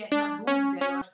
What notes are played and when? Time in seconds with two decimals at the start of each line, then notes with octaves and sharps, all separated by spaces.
0.12 D4
0.47 C#4
0.81 C#4